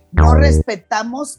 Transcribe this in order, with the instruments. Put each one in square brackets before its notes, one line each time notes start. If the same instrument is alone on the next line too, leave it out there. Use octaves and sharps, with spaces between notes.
[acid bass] D#2